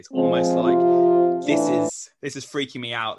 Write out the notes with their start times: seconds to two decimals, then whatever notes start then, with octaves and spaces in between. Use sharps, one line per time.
0.13 F3 G#3 C4
0.64 C3 F3 F4
1.46 A2 E3 D4